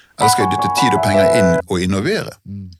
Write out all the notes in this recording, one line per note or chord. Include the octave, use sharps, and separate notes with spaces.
F#5 B5
G#5 C#6
G#5 C#6
F#5 B5
E5 G#5
B4 E5
B4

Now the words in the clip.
eller skal jeg dytte tid og penger inn og innovere?